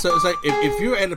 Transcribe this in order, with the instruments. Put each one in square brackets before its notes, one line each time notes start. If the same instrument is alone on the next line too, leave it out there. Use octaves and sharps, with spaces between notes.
[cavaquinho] D6
G#4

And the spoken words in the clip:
suck. It's like if, if you're at a